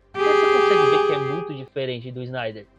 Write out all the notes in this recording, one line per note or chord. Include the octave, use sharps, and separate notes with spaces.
G4 G#4